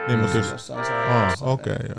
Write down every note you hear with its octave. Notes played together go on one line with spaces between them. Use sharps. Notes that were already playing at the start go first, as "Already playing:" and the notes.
Already playing: G3 C4 F4 A4
C4 E4 G4 A#4 D5